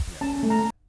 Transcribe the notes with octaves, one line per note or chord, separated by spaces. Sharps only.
C#4 A5
A3
A#5